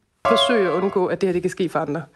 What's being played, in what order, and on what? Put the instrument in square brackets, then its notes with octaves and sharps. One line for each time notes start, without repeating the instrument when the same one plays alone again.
[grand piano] C#5 E5 F5 C6 D6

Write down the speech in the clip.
forsøge at undgå, at det her det kan ske for andre.